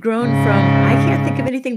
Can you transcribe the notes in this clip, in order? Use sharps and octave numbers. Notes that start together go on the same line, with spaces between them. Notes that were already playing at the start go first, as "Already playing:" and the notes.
G#2 C#3